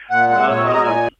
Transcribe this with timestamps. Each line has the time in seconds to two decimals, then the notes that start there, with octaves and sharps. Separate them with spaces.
0.10 A#2 F#5
0.29 G#3 F#5
0.46 A#2 C#5
0.64 G#3 D#5
0.74 A#5
0.82 A#2 G#5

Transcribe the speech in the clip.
а,